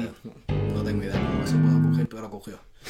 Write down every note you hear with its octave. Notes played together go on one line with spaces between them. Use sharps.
G1 G#2
D1 C2 D3
A2 D#3 B3